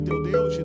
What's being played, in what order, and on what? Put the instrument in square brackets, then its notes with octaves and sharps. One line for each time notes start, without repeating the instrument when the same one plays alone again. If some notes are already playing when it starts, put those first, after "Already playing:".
Already playing: [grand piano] D#2 D3 G3 D4
[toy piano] G#4
B4